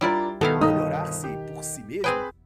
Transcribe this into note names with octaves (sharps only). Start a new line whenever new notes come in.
G3 D4 E4 F4 A#4 D5
B2 D#3 B3 E4 A4 F5
G1 D#4 D#6
G4
C4 G#4 B4 G5